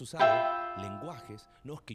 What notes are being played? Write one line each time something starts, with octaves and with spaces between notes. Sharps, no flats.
F4 E5 G5 B5